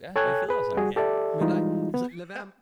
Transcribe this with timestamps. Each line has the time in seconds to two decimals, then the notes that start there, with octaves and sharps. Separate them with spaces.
0.16 A4 C#5 G5 G#5 F#6 G#6
0.49 G#4 B4
0.77 G3 F#4 G#4
0.96 G4 A4 D5 E5
1.41 E3 G3 G#3 D#4 F4
1.94 B3